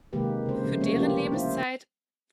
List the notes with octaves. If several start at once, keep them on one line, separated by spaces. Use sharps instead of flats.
C3 D#3 G#3 A#3 G4 B4
C#3 C5
C#3 F3 A3
G3 A#3 B3 C#5
F3 A#3 C#4 F4 G4
E4 F4 C5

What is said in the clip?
Für deren Lebenszeit